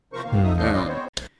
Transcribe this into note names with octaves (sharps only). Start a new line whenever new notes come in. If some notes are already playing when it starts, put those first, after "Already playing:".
E2 C3 F3 A#4 C5 C#6
D#3 A#3 F5
E2 G#2 A3 D#4 E5 D#6
G#3 D4 A4 D#5 F5 G6
C#4 E4 D5 D#5 C6
B3 C4 C5 C#5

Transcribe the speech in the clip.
うん。うん、